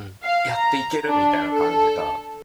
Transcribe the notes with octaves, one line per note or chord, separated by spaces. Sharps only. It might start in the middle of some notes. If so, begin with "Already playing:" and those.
F5
A#5
D4
A4